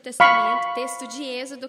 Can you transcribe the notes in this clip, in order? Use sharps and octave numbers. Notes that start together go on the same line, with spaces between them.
F5 B5 C#6